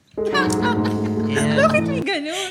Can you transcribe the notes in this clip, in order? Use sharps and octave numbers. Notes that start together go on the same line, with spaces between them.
G#3 A4
F#3 D#4
G#2
A3
G#2 A3
A3
A3
A3
A3
E3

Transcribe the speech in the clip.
And Bakit may ganun?